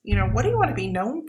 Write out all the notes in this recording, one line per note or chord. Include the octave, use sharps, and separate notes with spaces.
G#2
A#2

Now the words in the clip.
you know, what do you want to be known